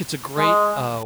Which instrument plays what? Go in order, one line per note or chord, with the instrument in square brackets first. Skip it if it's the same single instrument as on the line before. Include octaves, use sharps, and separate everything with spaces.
[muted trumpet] G#3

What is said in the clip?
it's a great uh,